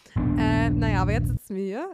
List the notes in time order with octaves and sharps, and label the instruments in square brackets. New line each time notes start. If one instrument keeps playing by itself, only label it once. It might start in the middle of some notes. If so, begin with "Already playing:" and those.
[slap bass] D#1 A#1 B3 D4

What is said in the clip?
Äh, naja, aber jetzt sitzen wir hier.